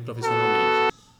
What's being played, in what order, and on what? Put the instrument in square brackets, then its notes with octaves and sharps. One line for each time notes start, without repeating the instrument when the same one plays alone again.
[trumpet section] B3 F#4 A4